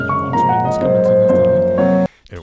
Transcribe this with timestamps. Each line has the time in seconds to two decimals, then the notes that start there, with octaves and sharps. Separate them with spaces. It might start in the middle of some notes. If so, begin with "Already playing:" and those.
Already playing: F#2 C#3 G#3 F6
0.09 C#6
0.33 G#2 F3 A#3 A#5
0.49 F#5
0.65 D#5
0.81 G#2 F#3 A#3 C5
1.05 C5
1.29 F#2 F3 A#3 C5
1.77 C3 F#3 A#3 C#5